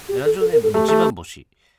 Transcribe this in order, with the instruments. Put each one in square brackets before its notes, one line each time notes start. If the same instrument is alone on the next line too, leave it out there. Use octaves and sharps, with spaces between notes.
[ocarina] G4
A4
A4
A#4
A4
[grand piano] A3 [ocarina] G4
[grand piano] A3